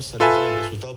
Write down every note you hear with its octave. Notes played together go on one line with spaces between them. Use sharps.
F4 A4 B4 E5 G#5